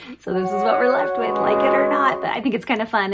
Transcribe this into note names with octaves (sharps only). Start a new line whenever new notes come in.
F#4 C#5 F#5
G#3 C#4 F#4 B4 D#5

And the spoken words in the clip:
So this is what we're left with, like it or not. But I think it's kind of fun.